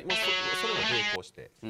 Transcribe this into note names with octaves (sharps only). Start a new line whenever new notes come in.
A3
F#3
G#3
A3
G#3